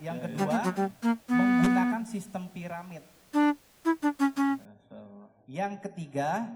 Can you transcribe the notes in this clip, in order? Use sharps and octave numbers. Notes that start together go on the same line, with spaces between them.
G3
A#3
F#3
G3
A#3
B3
D4
E4
D4
C#4
C#4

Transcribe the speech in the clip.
Yang Ya, kedua, ya, menggunakan sistem piramid. Yang ketiga,